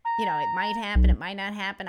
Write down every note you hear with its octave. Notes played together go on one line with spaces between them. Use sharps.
A#5
B1